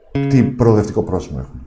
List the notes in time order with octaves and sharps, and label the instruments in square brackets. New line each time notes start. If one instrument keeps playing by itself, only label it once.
[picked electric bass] C#3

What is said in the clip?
τι προοδευτικό πρόσημο έχουν.